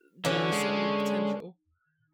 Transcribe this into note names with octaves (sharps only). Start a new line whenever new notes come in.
D3 E3 C#4
G#3